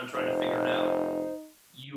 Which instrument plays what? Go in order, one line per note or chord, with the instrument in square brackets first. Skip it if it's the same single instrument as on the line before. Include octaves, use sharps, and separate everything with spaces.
[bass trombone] F1 [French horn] D#4 [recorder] C5